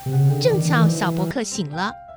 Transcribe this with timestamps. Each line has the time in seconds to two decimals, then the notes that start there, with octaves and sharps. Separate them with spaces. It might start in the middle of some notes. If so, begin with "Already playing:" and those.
0.06 C3
0.14 C#3
0.29 D3
0.45 D#3
0.55 D#3
0.65 D#3
0.76 E3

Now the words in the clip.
正巧小伯克醒了，